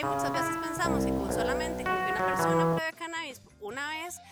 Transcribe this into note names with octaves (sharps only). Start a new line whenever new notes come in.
C#3
E4
C2
B1
F#4
F#3
E3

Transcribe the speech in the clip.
Y muchas veces pensamos que con solamente con que una persona pruebe cannabis una vez,